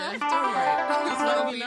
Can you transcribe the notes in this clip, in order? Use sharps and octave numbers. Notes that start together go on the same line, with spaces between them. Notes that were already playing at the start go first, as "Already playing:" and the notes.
D4
E4
G4
C4
D4
E4
D4
D4
C4
D4
C4